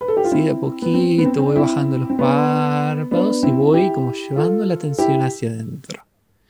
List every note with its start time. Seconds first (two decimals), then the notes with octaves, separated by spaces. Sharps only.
0.01 B4
0.08 A4
0.17 G4
0.25 F4
0.32 C4 E4
0.82 B3
0.94 C4
1.18 B3
1.25 C4
1.39 C4
1.47 D4
1.56 C4 E4
2.10 C4
2.19 B3 D4
3.11 B3 D4
3.43 C4 E4
3.74 E4 G4
4.36 F4 A4
4.98 E4 G4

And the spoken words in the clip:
¿sí? De a poquito voy bajando los párpados y voy como llevando la atención hacia adentro.